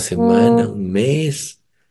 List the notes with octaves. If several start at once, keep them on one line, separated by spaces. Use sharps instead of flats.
A#3